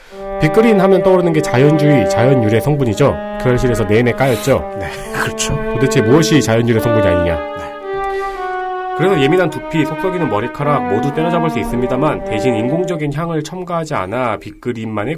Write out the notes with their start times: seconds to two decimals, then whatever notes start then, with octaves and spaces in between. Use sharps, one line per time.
0.16 G3
1.26 G3
2.91 G#3
4.00 G#3
4.55 G3
5.10 A3
6.75 D4
7.30 G#4
7.84 G4
8.40 F#4
9.49 D#4
10.59 B3
11.14 A#3
11.69 G3
12.23 G3